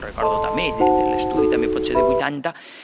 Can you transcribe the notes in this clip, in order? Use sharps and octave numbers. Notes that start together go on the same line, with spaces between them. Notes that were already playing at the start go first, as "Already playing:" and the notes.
A4 D#5 A5 C6
D#4 F#4 C5 F#5 A5
D#4 F#4 A4
G4 B4 E5 B5